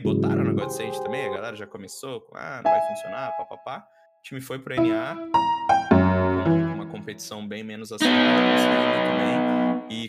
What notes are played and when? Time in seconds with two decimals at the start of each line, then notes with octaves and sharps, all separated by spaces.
0.05 G#2 C#3 E3 F#3 G#3
0.61 G4 G#4 C5
2.65 E5 G#5
4.77 E4
5.34 A#5
5.69 G5
5.91 F#2
6.45 E3
8.02 B3 D#4